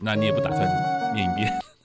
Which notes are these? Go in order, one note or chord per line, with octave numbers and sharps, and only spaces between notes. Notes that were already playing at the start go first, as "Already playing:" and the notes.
D#3 C#5
C#3
D#3 F#5
F#3
C#4
A#3
F#3 F#5
G#3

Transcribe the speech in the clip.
那你也不打算念一遍？